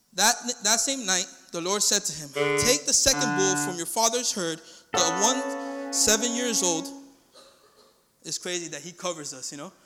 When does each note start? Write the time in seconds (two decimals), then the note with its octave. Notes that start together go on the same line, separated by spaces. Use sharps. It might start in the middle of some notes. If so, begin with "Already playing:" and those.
2.36 D3 G#4
3.12 D3
4.94 B3 C#4 A4 B4 C#5 F5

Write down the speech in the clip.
That, that same night, the Lord said to him, Take the second bull from your father's herd, the one seven years old. It's crazy that he covers us, you know.